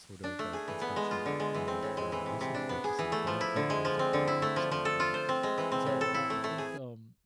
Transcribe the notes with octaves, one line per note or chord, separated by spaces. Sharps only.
D4
A3
G#4
E3
B3
G#3
F4
D3
G#3
E3
C4
A2
G#3
E3
C3
C3
D4
B3
G#4
E3
A3
F3
E4
D3
G#3
F3
C4
D3
E4
A3
F3
F3
A4
F4
C5
C4
G#3
E3
C4
A2
A4
E4
A3
A3
G#4